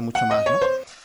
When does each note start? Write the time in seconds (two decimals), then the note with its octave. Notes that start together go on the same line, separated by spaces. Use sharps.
0.15 F#5
0.31 D#5
0.46 C#5
0.61 C5